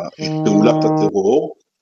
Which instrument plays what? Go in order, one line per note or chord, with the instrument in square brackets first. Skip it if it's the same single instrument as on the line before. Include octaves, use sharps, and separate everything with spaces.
[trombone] D#3